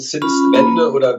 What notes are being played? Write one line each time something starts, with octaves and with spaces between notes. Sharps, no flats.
C#4 F4 B5
A#3 B5